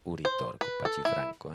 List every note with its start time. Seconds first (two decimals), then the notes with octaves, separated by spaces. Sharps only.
0.25 C5
0.61 B4
0.85 A4
1.05 E4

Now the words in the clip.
Uritorco. Pachi Franco,